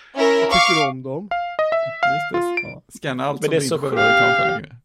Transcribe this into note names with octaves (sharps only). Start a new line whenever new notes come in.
C#4 E4 A#4
F5 C#6 D6
F5
D#5
E5
F5
F4
D7
G4 F5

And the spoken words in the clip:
Vad tycker du om dem? Visst det. Ja. Scanna allt men som du inte behöver ha reklam för längre.